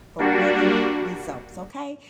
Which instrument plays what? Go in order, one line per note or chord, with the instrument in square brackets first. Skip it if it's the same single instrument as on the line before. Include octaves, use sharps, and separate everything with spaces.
[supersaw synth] G3 A#3 D4 F#4